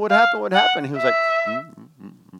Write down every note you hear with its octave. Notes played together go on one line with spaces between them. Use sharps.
F5
F#5
E5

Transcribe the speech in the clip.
What happened? What happened? He was like, mm,